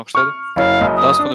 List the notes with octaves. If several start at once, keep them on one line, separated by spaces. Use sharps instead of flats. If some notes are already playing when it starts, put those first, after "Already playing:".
C#6 F6
F#1 E4 C#5 F5
F#1 F#2 D#5
D#6
D4